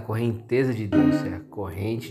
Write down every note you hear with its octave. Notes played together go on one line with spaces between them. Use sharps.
D3 C4 D#4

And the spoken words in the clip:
correnteza de Deus, é a corrente